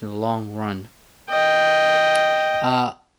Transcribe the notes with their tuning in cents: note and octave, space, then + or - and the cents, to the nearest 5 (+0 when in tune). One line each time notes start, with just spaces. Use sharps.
D#5 +0 G5 +0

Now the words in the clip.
in the long run. Uh,